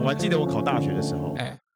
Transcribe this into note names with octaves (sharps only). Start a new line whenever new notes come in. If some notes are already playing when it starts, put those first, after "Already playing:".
Already playing: D3 A3
F3
C#4
D3
A3